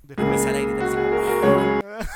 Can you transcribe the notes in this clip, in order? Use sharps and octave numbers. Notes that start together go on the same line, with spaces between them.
C#2 C#3 A#3 G#4
F#4
G#4
F#4 A#4
F#4 A#4
C#2 C#3 F#3 C#4 G#4 C#5
G#4